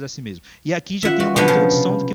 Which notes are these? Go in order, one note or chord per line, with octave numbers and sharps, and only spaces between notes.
D#3 C#4 F4 E5 F#5
E3 F#4
B2 D3 F3 B3
C#3 F3
C3